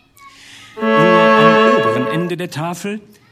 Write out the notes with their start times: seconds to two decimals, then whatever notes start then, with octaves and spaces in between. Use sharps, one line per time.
0.80 A3 C#5